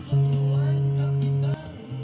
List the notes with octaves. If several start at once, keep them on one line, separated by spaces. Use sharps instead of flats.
C#3